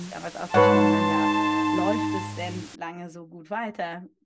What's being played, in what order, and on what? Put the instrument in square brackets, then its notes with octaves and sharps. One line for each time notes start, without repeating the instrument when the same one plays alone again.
[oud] G#2 [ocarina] D#4 [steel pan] B4 C#5 F#5 [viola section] A5 C6